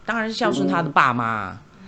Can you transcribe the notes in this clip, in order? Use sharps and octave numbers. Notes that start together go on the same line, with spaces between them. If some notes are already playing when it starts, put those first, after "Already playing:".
F3
B2
C#3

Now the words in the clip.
当然是孝顺他的爸妈。